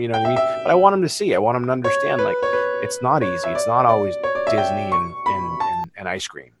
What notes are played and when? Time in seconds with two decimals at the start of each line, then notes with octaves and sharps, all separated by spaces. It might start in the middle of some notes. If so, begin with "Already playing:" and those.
0.14 G5
0.25 E5
0.36 E5
1.84 C#5
2.19 B4
2.43 C#5
2.53 B4
3.21 C#5
3.44 E5
3.55 D5
3.89 D5
4.23 C#5
4.35 D5
4.47 E5
4.58 G5
4.92 C#6
5.26 B5
5.60 A5